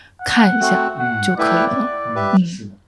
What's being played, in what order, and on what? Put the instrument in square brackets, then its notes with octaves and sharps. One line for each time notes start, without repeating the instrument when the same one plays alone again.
[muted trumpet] F#5
[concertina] A3 C4 F#4
[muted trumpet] F#5
[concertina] A3 E4 B4 E5 G5 [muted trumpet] D5
[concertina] G4 B4 E5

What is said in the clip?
看一下，嗯，就可以了。嗯嗯，是的。